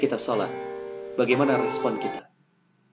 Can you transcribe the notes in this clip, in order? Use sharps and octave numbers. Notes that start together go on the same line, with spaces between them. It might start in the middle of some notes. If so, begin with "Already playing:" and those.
Already playing: A2 G3 A#3
C3 G3 A#3
C3 D#3 G3 C4 C5
A4
A4
A4
G4
F4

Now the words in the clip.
kita salat. Bagaimana respon kita?